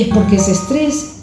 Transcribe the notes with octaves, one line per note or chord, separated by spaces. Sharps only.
E2 A#2 F#3 G#3 G5 C#6
D5 A#5 D#6